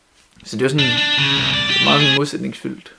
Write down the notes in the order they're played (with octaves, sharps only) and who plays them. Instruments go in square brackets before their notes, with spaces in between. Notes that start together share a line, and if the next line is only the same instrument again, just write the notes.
[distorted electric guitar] D4
D4
C#3
C2
D5
G4
A3
G#4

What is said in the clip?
så det var sådan, det var meget sådan modsætningsfyldt.